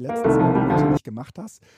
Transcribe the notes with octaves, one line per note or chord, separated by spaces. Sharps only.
A#3
C2 C3 D#3 A3
F3
G3
D2 D3 F3